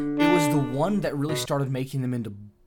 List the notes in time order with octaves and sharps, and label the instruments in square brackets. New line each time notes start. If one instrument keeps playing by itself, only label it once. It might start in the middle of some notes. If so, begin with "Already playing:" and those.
Already playing: [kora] D3
[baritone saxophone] D4
[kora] B2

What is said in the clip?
it was the one that really started making them into.